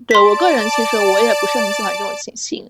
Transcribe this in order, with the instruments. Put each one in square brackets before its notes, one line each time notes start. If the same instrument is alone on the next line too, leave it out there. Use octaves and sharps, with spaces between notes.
[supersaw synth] D5 A5 D7 [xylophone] C6 B6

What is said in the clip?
对我个人，其实我也不是很喜欢这种情形。